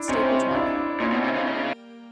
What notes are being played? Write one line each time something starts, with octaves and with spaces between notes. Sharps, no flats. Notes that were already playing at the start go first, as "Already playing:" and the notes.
Already playing: D4 E4
C3 C#4 D#4
F4
D4 E4
A#2 C#4 D#4
B2
C3
C#3
C#3